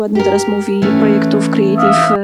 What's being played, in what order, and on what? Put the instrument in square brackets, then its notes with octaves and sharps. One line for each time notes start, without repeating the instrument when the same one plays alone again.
[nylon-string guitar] G4 A#4
E3 A3 C#4
[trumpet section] E5 F5 D#6